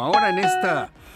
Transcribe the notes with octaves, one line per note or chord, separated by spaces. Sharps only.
G#5
F#4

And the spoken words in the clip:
Ahora en esta,